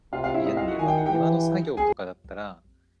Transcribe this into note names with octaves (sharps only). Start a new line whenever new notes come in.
C3 F4 F5
F4 F5
E4 E5
D#4 D#5
F4 F5
F#4 F#5
D#3 G#5
G5
F#5
G4 G5
E3
G#4 G#5